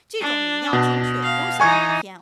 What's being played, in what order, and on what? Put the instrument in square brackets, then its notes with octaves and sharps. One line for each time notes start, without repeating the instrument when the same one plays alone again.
[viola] D4
[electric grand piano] B2
[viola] F5
[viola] E3 D#4 [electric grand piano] G#5 C#6 G#6